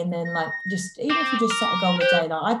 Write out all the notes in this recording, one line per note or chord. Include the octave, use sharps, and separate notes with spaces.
A#6
C4 D6
A#4
G4 C5 F#6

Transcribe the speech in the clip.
And then like just even if you just set a goal a day, like I